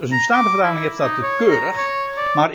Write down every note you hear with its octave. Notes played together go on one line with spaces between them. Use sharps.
A#5
D6
E4
D#4
C#5
A#5
C#5
D5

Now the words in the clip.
als u een statenvertaling hebt, staat het keurig. Maar